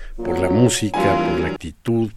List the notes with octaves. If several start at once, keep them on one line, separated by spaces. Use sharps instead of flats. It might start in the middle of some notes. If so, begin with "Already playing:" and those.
A#2 F#3
D1 E3 F#3 G3 D4 F4 A#4 G#5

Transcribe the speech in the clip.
por la música, por la actitud,